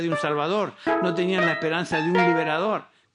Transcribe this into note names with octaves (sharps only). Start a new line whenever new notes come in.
D5
E4 G#4 A4
D#5 E5
G#5 A5
A#4 F5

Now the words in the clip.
de un Salvador, no tenían la esperanza de un liberador,